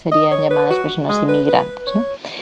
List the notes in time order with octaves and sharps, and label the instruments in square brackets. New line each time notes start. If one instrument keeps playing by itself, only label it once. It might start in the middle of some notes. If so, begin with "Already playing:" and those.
[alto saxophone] D#5
C#5
B4
F#4
G#3
B4
B4
C#5